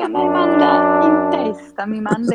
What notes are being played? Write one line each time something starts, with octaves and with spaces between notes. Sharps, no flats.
F#2 D4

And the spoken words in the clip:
a me manda in testa, mi manda